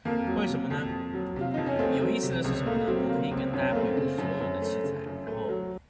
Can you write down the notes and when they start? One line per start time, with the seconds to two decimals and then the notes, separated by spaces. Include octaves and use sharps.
0.05 F2 A#3
0.27 F#3
0.49 C3
0.70 F2
0.92 F2
1.13 F#3
1.36 C3 F4
1.54 F2 D#4
1.66 C#4
1.79 A3 C4
2.01 F#3
2.23 C3
2.44 C#2
2.66 A3 A#3
2.88 F#3 C4
3.09 C3 A#3
3.31 C#2 C4
3.53 F#2 C#4
3.62 C4
3.71 A3 A#3
3.80 C4
3.97 C#3
4.18 F#2
4.40 F#2
4.62 A3
4.84 C#3
5.06 F#2
5.27 A3
5.49 F#3